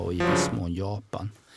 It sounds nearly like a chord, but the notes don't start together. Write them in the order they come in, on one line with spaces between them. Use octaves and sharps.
F3 F#3 G2 C#3